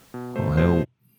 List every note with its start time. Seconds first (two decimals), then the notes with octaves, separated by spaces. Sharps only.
0.14 B2
0.36 A3 C5
0.57 B2 C5